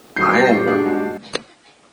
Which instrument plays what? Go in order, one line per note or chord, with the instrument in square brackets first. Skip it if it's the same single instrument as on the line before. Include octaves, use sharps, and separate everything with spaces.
[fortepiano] G2 D#3 F#3 [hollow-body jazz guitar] F#4 [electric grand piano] G6 C7
[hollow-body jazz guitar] A2 A3 F4 [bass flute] G4
[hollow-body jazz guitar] D4 [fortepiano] F#4 G#4
[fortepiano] G#2 F#4 A5